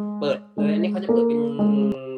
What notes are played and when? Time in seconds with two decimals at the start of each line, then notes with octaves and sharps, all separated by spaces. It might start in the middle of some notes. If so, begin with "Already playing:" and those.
Already playing: G#3
0.58 G#3
1.09 A#3
1.59 G#3